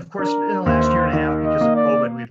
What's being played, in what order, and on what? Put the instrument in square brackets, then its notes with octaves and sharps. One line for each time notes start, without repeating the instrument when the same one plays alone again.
[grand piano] D4 [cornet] A#4
[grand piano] D#2 [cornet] C5
[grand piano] D#3
[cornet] D#5
[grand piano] A#3
[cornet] D5